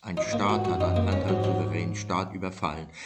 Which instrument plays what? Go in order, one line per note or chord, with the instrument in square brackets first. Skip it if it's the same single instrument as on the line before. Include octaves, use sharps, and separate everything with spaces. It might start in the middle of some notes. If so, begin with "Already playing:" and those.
[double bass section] G#2 [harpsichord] D#4
[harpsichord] A#3
F#4
[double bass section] F#2 [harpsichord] F#4
[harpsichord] D#4
A#3
[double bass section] G#2 [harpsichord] C#4
[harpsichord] F#3
F#3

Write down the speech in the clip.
Ein Staat hat einen anderen souveränen Staat überfallen,